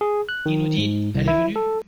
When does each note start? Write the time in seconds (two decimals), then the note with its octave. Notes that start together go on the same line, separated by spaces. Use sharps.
0.01 G#4
0.29 F#6
0.46 D#3
0.78 G#2
1.15 C2
1.28 E4
1.56 A4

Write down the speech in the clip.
Il nous dit elle est venue